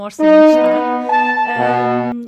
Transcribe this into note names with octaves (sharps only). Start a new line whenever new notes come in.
D#4
B3
A5
B2